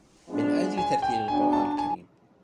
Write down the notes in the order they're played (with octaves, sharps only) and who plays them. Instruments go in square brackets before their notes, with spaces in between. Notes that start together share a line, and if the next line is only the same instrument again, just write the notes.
[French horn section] F3 G#3 B3 D4
[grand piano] G#5
G5
[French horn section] C#3 F#3 B3 D4 [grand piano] G#5
[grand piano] A5
G#5